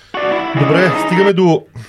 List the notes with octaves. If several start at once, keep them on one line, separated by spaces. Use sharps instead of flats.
F#4 D5
E4
C#4 D#5
E4 G#4
D#4
A4 A#5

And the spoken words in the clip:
Добре, стигаме до